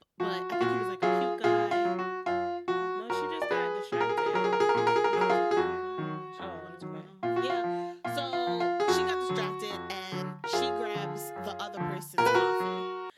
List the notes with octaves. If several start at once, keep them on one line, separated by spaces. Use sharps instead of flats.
F3 F#4
F4
A#2 F#4
F#3 F4 G#4
A#2 F4 G#4
F4
F#3
F#4
F#2 F4
F3 F#4
F#2 F#4 A#4
D5
F3 G#4 B4
A#2 G#4
A#4
G#4
A#4
G#4
F#3 A#4
G#4
A#4
G#4
A#4
A#2 G#4
A#4
G#4
A#4
F#3 G#4
A#4
F4 G#4
G#4
F2 F#4
D#3 F#3
F2
D#3 F#3
A#2 F4
F#4
F4
F3
A#2 F4
F4
F3
F4
G#4
F2 F#4
D3 F#3
F2
D3 F#3
A#4
F#2 F4 G#4
D3 F3
F#2
D3 F3
A#2 A#4
B4
F#4 A#4
F#3